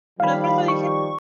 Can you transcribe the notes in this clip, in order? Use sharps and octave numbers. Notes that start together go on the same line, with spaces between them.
D#3 F3 G3 F5 B5
C#6